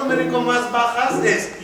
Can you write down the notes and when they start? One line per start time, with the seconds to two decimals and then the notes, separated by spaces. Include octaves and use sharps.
0.08 E3 B3 E4
1.10 E3 B3 F#4